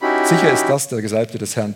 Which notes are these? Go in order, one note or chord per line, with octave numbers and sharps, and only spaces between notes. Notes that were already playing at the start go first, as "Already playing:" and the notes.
C#4 D#4 E4 F#4 G4 B5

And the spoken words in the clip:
Sicher ist das der Gesalbte des Herrn.